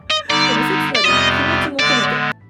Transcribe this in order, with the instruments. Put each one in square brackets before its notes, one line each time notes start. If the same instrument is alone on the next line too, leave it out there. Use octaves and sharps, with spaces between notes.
[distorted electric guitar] D#5
[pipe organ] D3 G3 B3 D#4 [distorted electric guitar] D5
[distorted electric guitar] D5
[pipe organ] F2 C3 G3 B3 F4 [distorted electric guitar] D#5
[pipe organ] D3 G#3 B3 [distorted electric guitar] D5